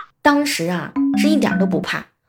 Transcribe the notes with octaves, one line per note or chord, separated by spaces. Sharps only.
C#4
G#3
F#3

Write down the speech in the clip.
当时啊是一点都不怕，